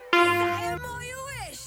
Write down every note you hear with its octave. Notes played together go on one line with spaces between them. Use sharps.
F4